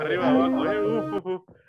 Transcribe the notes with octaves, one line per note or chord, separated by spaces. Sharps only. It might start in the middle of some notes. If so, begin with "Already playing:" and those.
C4
D#4